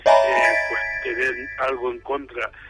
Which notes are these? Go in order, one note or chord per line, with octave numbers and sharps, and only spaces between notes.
C#5 D#5 E5 G#5 A#5 B5
G#6 A6 B6 D7